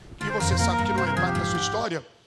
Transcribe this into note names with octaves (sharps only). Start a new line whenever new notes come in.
D3 F4
C5
F2 A#4
C5
A#3 A#4
A#4
G2
A#4
C3 C5
A#4
F3 G#4
G4
G#2
G#2